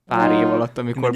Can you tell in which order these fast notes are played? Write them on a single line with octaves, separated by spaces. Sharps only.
F#3 F4 D#4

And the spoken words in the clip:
pár év alatt, amikor